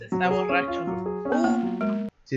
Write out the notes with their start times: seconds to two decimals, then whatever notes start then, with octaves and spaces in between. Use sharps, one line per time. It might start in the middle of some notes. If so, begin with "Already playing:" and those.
0.12 F#3
0.31 G#4
0.49 C#4
0.68 F4
0.87 F#3
1.06 G#4
1.25 C#4
1.32 B3
1.44 A#3 F4
1.63 F#3
1.81 G#3 A#4